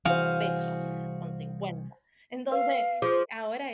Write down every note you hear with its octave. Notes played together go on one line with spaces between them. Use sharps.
C2 E3 F#4 G#4 C5 F5 G#5
B4 F5
F3 G#4